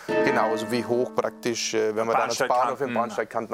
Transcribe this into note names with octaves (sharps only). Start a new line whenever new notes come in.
A3 D#4 A4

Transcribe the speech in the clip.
Genau, also wie hoch praktisch, wenn wir dann das Bahnhof im Bahnsteigkanten.